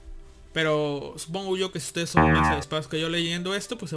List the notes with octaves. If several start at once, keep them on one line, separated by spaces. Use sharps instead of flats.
D#2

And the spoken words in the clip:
Pero supongo yo que si ustedes son más avispados que yo leyendo esto, pues se